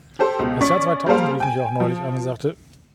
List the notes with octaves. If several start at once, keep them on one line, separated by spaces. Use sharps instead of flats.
G4 A4 C5
C#2 B2
C#4 D5 C#6 B6
G3 A#3 G#4 A4 C5 F5
G5 G#5
F3